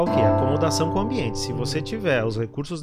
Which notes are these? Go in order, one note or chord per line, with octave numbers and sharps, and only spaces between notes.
G2 C3 D4 E4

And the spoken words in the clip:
o quê? Acomodação com o ambiente. Se uhum. você tiver os recursos